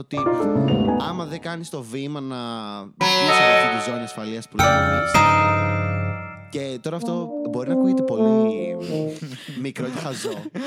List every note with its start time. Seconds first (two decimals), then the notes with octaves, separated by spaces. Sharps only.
0.14 D5 D6
0.26 D#4 F4 D5
0.40 G#3 D4 A4
0.55 A2 C#3
0.68 D#2 G#2 A3 B3 F7
0.87 A3 B3 D#4 G#5
3.01 F#3 B5
3.28 A4 D#5 F#5
4.59 F2 C#3 D5 G5 E6 F6 C#7
5.14 G2 C#3 F3 D#4 D#5 C7 D7 E7
6.99 A#3
7.30 D4
7.68 C4
8.17 A3
8.57 F3
8.89 D#3